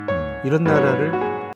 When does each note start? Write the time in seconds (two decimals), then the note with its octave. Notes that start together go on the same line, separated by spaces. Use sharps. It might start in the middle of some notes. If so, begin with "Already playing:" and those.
Already playing: G#2
0.08 C#5
0.66 G#2 F#3 B4
0.75 C#5
0.85 B4
1.13 F#4
1.21 G#4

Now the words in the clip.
음, 이런 나라를